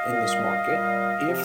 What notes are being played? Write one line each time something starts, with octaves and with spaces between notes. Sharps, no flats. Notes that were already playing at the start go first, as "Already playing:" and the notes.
Already playing: D#5 F5
A#2 G3
A#2 G3
C3 F3